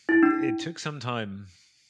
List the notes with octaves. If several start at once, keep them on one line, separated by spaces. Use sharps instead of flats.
E4
D4